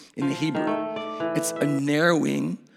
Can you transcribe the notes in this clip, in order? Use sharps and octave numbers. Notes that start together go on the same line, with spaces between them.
F3
D#3
A3
D5
E3
E5